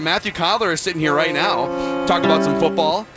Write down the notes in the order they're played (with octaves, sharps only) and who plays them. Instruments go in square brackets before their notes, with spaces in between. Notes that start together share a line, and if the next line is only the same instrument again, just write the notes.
[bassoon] F3
[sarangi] C#4
[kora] G3 [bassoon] E4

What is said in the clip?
Matthew Coller is sitting here right now. Talk about some football.